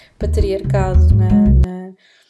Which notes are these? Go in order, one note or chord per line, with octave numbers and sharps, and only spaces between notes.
D#2
E4
C2
F#1
D#2
G#2
G#3
C2